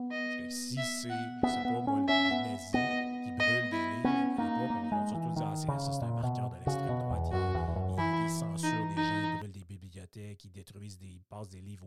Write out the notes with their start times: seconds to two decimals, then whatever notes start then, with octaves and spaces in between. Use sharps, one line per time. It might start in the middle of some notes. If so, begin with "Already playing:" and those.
Already playing: B3
0.11 D#5
0.78 E5
1.10 F#5
1.43 B3 E5
1.65 B3
1.87 C#4
2.08 C#4 E5
2.31 B3
2.74 B3 D#5
3.40 D#5
3.72 E4
4.04 B3 C#4
4.38 A#3 D#4
4.70 A#3
4.92 G#3
5.15 E3
5.36 D#3
5.68 C#3
6.02 A#2
6.23 B2
6.67 C#3 F#4
6.89 B2
7.11 E2
7.32 F#2 F#4
7.54 E2
7.68 E2
7.76 F#2
7.98 E3 E4
8.64 D#4
8.97 D#4